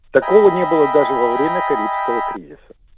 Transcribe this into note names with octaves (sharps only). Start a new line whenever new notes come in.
D#5 E5 G5 G#5 A#5 B5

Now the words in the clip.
Такого не было даже во время Карибского кризиса.